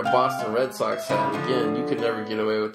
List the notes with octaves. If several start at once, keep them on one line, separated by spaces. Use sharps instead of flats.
C3 F5 G5
G#3
E5
A2 C#3 G3 G#3
G#2 D3 F3
B3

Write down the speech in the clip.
a Boston Red Sox hat. Again, you could never get away with